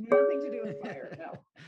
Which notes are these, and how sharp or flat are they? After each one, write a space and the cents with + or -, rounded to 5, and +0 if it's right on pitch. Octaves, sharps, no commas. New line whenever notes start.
G#4 +0 C#5 +45